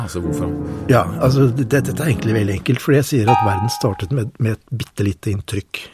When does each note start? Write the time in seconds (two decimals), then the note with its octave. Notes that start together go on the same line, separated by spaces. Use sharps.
0.21 D#2 B2 D3 F3 A3 C4
0.53 E2 G#2 C#3
0.93 E2 A2 E3 F3
1.69 A#1 F#2 B2
2.04 G#2 C#3 E3 F#3 G#3
3.27 G5 G#5 A#5 D#6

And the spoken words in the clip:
Altså hvorfor? Ja, altså det, dette er egentlig veldig enkelt. For jeg sier at verden startet med, med et bitte lite inntrykk.